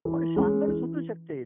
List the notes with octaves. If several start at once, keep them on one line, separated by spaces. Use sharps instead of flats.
E3
G#3 C#4
E3